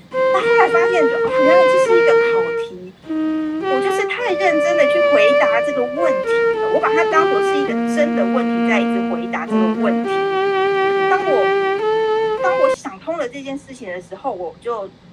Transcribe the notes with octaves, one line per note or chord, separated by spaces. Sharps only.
C5
A#4
A#4
C5
A#4
D#4
G4
D5
C5
A#4
A4
A4
G4
A#3
A3
A#3
G4
G4
A4
C5